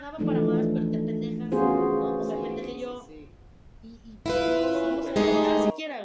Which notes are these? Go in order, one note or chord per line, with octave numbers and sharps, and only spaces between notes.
E3 F3 A3 D4 D#4
B3 C#4 F4 F#4 G#4 C5
E4 F4 B4
G#3 A3 D#4 G4 G#4